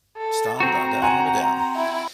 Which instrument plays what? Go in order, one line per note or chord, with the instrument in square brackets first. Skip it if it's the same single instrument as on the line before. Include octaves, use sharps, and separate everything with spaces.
[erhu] A4
[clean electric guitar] C4 F#4 [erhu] A#5
[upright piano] F#5 G#5 [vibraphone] C6
[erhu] E4 [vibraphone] E5